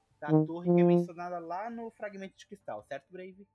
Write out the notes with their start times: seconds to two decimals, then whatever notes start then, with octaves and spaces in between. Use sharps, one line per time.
0.29 D#3
0.66 F3